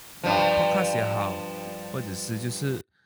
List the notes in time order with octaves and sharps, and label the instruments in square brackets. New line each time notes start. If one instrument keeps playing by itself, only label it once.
[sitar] G2 F3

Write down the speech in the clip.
呃，podcast 也好，或者是就是